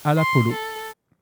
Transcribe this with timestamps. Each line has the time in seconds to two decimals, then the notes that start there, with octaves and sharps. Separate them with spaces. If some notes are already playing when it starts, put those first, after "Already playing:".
0.18 C6
0.53 A4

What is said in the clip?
à l'Apollo.